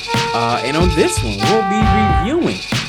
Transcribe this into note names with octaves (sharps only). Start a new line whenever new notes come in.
A#4
A4
G4
G4